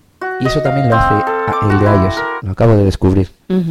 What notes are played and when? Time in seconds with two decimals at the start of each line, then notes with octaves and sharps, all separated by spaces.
0.21 F#4
0.45 D#5
0.65 F5
0.92 C4
1.27 A4
1.53 D6
1.70 F#4
1.86 E4
2.17 A#4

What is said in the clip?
y eso también lo hace el de iOS. Lo acabo de descubrir.